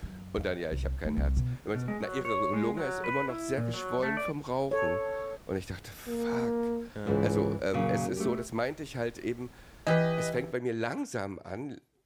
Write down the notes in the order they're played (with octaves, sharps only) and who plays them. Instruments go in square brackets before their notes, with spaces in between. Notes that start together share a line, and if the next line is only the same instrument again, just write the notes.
[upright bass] F#2
E2
C2
A3
C2
B2
[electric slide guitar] B2
G#3
F#3
C#5
G#3
F#3
B4
E4
A#2
F#3
A3
D5
[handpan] A4 C#5
[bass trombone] A#3
[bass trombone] C#2 [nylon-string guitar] G#2 E3
[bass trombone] F#2 [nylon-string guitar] A#2 C#3 F#3
[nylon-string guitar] A3 G4
[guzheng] E3 G4 [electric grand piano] B4 D#5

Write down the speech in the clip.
Und dann, ja, ich habe kein Herz. Meinte, na, Ihre Lunge ist immer noch sehr geschwollen vom Rauchen. Und ich dachte, fuck. Also ähm, es ist so, das meinte ich halt eben, es fängt bei mir langsam an,